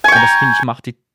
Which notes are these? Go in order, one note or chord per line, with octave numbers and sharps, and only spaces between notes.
G5 G#5 A#5 C#6